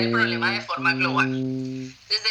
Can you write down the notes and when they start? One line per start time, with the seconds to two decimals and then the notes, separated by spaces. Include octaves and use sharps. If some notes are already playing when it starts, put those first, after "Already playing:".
Already playing: A#2
0.78 C3